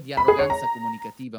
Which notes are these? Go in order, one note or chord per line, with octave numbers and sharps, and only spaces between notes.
B5
G#4
C#5
A#5